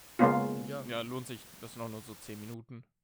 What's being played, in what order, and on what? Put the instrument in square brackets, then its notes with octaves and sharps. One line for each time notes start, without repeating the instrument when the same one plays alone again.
[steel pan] C#3 G#3 A#3 B3 C#4 F4